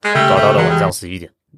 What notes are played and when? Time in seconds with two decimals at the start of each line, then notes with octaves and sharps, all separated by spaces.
0.04 G#3
0.14 C#3 G3 A3
0.36 C#3 G3 A3
0.57 E3 F#3 G#3
0.70 G3